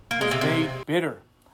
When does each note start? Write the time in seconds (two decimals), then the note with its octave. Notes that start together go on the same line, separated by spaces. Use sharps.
0.11 A#3
0.21 G#3
0.31 C3
0.41 C3